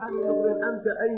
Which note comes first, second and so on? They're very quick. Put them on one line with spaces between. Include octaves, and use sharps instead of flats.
G4 A4 D5 D#5 D4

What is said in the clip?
aamin noqdeen anta an